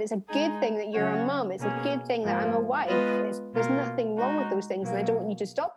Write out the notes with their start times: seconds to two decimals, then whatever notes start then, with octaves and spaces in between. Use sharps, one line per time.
0.29 G#3 D#4 G#4
0.93 C#3 F#3 C#4 F#4 C#5
1.58 B2 A#3 C#4 G#4
2.23 G#2 F3 A#3
2.88 G#3 B3 F4 B4 D#5
3.52 B2 A#3 F4 A#4
4.17 G#3 D#4 F#4
4.82 B2 F#3 A#3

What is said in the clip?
It's a good thing that you're a mum. It's a good thing that I'm a wife. It's, there's nothing wrong with those things, and I don't want you to stop